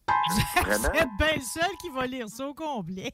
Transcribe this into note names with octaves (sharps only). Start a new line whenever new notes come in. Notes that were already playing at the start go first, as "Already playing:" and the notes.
G#5 A5 B5 C6 G6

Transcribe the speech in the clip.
Vraiment? Vous êtes bien le seul qui va lire ça au complet.